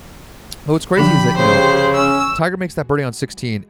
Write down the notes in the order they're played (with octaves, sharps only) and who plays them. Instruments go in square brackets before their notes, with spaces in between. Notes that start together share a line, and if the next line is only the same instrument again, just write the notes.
[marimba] D3 F3 D4 [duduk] G4 [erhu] B5
[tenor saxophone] C#3 [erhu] C5
[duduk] C#4 [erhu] E6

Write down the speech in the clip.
but what's crazy is that, you know, Tiger makes that birdie on 16.